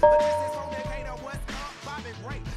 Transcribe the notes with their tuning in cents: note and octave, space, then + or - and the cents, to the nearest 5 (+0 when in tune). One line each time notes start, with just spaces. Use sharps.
D5 +35 A#5 +0